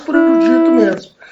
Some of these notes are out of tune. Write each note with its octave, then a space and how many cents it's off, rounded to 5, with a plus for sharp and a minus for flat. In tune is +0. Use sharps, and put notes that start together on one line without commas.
E4 +0